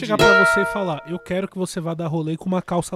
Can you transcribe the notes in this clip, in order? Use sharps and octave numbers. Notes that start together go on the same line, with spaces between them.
A#4 E5